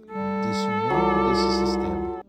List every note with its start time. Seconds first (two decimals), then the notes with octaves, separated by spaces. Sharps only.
0.11 G3 A4
0.90 C2 F#3 F4 D6